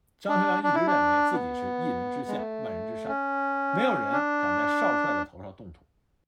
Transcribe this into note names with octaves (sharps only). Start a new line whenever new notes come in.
D4
D4
E4
D4
B3
G#3
A3
C#4
D4